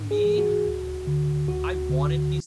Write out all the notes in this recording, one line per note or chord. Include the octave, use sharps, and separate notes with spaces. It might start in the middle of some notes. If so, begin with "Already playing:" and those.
Already playing: G#2
G#4
E3
F#4
D2
D3
D2 F#4
D3